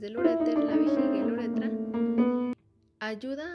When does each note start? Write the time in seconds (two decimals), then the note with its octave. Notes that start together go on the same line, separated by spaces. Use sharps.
0.17 F4
0.24 E4
0.40 D#4
0.56 D4
0.68 D4
0.72 D#4
0.86 C#4
0.97 C4
1.21 A#3
1.37 A#3
1.54 A3
1.94 A#3
2.18 B3